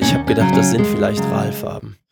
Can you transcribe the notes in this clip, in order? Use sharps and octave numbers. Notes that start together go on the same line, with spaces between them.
D#2 C#4
C#4
C#3 F#3
C#4
D#2 G#3
C#3 F#3